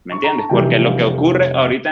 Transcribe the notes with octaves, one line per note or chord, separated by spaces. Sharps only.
C#6
A#5
A5
F1 F2 E3 G3 G5
F5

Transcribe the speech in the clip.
¿me entiendes? Porque lo que ocurre ahorita